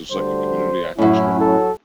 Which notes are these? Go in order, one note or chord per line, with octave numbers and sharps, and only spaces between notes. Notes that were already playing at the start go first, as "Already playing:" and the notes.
D2 D3 G3 C5
F#2 A2 C#4 E4
F#3 A4